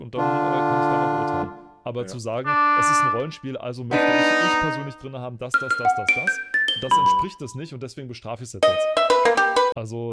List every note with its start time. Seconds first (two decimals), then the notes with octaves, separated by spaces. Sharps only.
0.17 D3 D4 F4
2.46 D4
3.91 B3 D4 D#4 B4
5.54 F6
5.71 F6
5.85 F#5
6.09 D7
6.27 G6
6.54 A6
6.68 G7
6.91 B5
7.06 B5
8.63 D#5
8.97 E5
9.10 B4
9.25 A#3
9.37 G4
9.56 B4